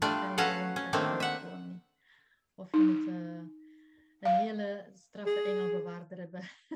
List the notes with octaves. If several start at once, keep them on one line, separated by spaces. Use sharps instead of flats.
G3 A3 D4 F4 D5
C#4 F#4 A4 B4 F5 F#5
C#4
D#3 A3 A#3 C4 D4
E5 F#5
D#4
F5
G#4